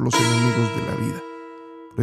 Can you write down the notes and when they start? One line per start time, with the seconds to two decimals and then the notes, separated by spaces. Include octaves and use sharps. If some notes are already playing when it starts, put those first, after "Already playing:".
0.13 E4 A#4